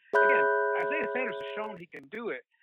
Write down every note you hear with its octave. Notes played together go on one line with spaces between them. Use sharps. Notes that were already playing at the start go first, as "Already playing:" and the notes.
G#4 C#5 E5 B5 F#6 G6